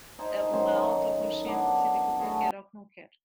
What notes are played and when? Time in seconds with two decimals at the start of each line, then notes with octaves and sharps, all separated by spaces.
0.19 D#4 C5 G#5 A5
0.53 F#2 D#3 C5 G#5
0.72 D#4 A4 B4
1.46 B3 D4 E4
2.20 A3 B3 F#4 G#4